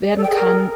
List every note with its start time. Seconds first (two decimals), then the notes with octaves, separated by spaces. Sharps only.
0.12 D5
0.18 A4
0.24 G5
0.30 G#4
0.36 A#4